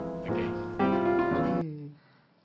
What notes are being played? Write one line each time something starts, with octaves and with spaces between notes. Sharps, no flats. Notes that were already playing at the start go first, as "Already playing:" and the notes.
Already playing: F2 E3 G#3 E4
G#2 F3 A#3
C3 G3 C4 E4 G4
F4
F4
F4
E2 C#3 E3